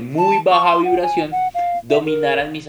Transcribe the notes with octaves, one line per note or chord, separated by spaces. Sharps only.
A5
C#6
C6
F#5
G#5
F#5
F5
E5
A#4